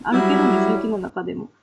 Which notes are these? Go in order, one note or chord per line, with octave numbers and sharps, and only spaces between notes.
F#3 G3 E4